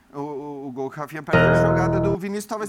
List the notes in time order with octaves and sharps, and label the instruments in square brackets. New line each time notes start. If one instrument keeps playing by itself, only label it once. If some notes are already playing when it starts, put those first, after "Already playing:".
[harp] E1 A#4 D#5 A#5 F#6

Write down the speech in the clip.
O, o, o, gol que o Rafinha perde sim, é a jogada do Vinícius talvez